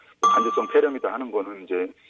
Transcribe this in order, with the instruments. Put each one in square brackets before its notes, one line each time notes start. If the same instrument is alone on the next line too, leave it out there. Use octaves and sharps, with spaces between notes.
[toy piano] D6